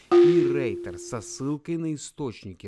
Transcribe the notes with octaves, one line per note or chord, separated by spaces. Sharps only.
F4